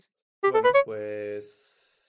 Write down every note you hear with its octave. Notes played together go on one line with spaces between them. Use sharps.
G4
A4
B4
C#5